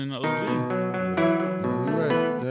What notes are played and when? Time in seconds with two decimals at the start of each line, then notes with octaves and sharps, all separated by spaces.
0.23 B2 D#3 D#4
0.47 B2
0.70 F#3
0.94 F#3
1.17 E3 F#3 E4
1.40 F#3
1.64 B2
1.88 A3
2.10 E3 B3 B4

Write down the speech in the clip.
and the OG. You're right. No, you're right. Now,